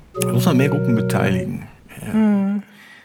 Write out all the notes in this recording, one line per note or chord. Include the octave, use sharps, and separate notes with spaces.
B2 F#3 G#4
A#4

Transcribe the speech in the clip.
da muss man mehr Gruppen beteiligen. Ja. Mhm.